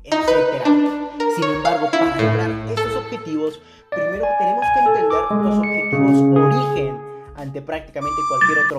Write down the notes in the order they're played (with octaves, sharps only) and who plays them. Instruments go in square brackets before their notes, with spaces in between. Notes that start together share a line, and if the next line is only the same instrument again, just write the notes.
[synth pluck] D#4
B4
D4
A#4
C#5
F5
E4
A2
A4
[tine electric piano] D5
G#5
G#5
A4
D6
G#3
C#7
C#3
G#4
[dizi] D6
[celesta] A6